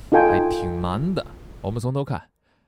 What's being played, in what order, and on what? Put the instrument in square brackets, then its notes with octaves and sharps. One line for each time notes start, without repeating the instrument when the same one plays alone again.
[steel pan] D#4 F4 A4 G5 G#5